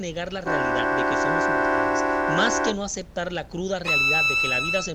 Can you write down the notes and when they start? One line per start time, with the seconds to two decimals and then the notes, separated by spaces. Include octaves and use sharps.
0.46 D4 E4 F#4 G4 C5
3.86 E6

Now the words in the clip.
negar la realidad de que somos mortales, más que no aceptar la cruda realidad de que la vida se